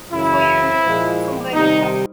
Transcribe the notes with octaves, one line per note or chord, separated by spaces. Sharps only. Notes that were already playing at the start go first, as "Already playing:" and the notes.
F#2 C#3 E3 E4
A#2 F3 G#3
C3 D#3 G3 D#4